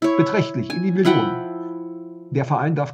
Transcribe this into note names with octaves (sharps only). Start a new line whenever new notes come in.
E4 C#5
G#5
F3 E4 F#5 G5